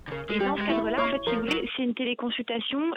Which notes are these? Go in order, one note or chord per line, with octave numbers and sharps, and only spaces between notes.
D3
C#3 A#4
G#3
G3 G4
G#3
A3 E4
A#3 C#5
F3 A#4
F#3